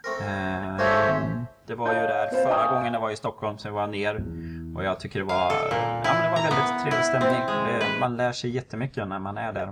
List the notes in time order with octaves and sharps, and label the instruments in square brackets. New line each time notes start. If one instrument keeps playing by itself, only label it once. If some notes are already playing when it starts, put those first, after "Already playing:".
[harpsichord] A3 C4 A#4
[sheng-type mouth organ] A3 C5 C#5 [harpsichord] A#3 F#4 G#4 [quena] E5
[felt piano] C#5 D#5 F5 A5 G6
C4 B4 C5 F5
E5 F5 G5 G#5 C#6 D#6
[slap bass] E2
[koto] F5
A4
A#2
E4
A#5
B3
E4
C4
G#3
B4